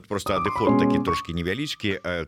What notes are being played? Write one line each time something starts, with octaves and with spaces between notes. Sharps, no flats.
D#6
D6
C6
B5
B2 G#3 C#4 C6
C#6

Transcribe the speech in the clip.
просто адыход такі трошки невялічкі